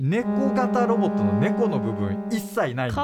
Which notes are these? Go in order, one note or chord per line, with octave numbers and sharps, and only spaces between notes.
G3 G#3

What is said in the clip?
猫型ロボットの猫の部分一切ないんですよ。